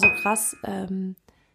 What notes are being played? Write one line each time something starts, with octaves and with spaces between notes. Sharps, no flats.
D#7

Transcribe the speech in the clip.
so krass, ähm,